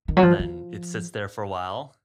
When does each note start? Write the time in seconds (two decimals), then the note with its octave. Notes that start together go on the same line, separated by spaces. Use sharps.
0.08 D#3
0.17 F#3
0.23 F3
0.39 F3